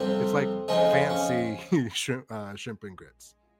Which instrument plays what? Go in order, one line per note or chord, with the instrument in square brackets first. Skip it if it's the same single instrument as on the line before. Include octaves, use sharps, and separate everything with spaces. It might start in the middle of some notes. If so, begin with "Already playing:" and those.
Already playing: [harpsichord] F2 C3 G3 C4
F2 C#3 F3 G#3 D#4
C#4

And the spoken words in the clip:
it's like fancy shrimp, uh, shrimp and grits.